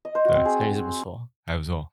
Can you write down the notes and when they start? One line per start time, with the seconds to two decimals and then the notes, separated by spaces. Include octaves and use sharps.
0.05 D#5
0.15 C5
0.25 F#4
0.35 C4
0.45 G#4